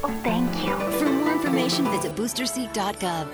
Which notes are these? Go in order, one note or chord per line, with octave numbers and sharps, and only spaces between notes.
A2
F3
A2
G3 G4 B4
B4 D5
E4
B4 D5
E4 A4 C5
E4 G4 B4
F3 E4 G4
A4
E4 G4
F3
E4 G4
A2 G4 B4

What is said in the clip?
Oh, thank you. For more information, visit boosterseat.gov.